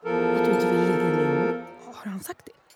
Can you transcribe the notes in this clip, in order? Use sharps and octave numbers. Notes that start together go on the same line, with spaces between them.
E2 F3 A4 A#4